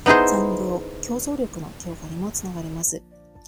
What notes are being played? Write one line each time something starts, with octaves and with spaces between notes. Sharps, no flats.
B3 D#4 E4 G#4 C5